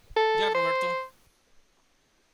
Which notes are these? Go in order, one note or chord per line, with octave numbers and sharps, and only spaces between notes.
A4
C5